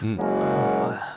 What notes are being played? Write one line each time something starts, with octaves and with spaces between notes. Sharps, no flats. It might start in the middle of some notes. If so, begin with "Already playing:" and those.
F#1 F#3 G#3 A#3 F#4